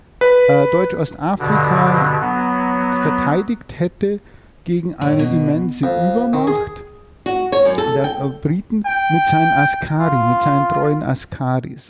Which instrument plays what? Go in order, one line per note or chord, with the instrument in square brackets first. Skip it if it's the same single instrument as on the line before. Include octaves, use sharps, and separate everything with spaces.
[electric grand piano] B4
[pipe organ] G2 B2 D3
F#3 B3
[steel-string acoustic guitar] A2
B2
[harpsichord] F2
D#3
G#4
[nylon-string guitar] F#4
C#5
F#2
A4
G5
[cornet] G5
F4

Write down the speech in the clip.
äh, Deutsch-Ostafrika verteidigt hätte gegen eine immense Übermacht der äh, Briten mit seinen Askari, mit seinen treuen Askaris.